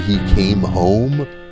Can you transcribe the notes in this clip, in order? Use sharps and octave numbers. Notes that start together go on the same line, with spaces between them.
D#1 F#2